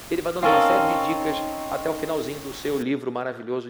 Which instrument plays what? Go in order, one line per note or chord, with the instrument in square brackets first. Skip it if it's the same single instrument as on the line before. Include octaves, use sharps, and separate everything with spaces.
[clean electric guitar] C4 C#4 A4 [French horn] D#4 [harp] A#4 F5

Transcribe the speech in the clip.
Ele vai dando uma série de dicas até o finalzinho do seu livro maravilhoso, o